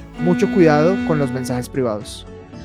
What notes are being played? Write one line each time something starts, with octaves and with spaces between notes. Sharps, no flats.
B3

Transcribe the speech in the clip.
Mucho cuidado con los mensajes privados.